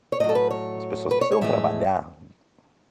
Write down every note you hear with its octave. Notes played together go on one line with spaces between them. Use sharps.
C#5
A2 F#3 D#5
A4
B4
C#5
B4
C#5
C#5
A2 E3 G#3 E5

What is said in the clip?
As pessoas precisam trabalhar,